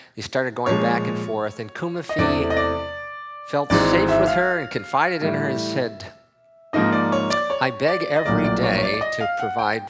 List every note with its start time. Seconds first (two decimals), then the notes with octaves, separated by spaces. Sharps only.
0.66 A#2 F3 G#3 C#5
2.09 D#5
2.18 E2 C3 E3 A3 C4 D5
2.50 D#5
2.57 D5
3.70 G#1 G#2 E3 G#3 C4 D5
4.09 E5
4.27 F5
5.21 A2 E3 G3 E5
6.73 G#2 F3 A#3 D#4 D#5
6.92 D5
7.12 C#5
7.30 D5
7.50 C#5
7.88 D5
8.16 D#5
8.25 A#1 A2 F#3 A#3 D5
8.44 D5
8.63 C#5
8.78 C#5
8.83 D5
8.94 D5
9.01 D#5
9.21 F5
9.40 F#5
9.59 G5